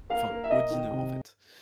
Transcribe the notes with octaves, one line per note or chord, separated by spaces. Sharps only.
A#3 F5
A#3
E5
A#3 D#5
D#3
C3